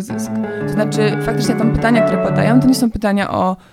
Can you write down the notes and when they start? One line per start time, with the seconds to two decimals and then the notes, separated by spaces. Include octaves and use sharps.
0.10 A2
0.27 A2
0.44 G#3
0.61 D3
0.77 D3
0.94 D3
1.11 G#3
1.27 D3
1.44 F#3
1.62 D3
1.78 D3
1.95 F#3 E5
2.11 F#3
2.29 D3
2.45 D3